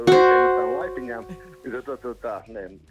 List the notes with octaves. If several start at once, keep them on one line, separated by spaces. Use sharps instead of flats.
F#4 C5